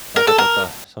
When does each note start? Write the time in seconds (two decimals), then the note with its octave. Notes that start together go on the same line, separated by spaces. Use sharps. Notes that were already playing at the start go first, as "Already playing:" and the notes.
0.16 A#4
0.27 A4
0.38 A#4